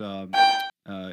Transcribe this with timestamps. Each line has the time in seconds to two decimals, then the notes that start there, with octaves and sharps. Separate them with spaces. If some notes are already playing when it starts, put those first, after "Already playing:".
0.34 G5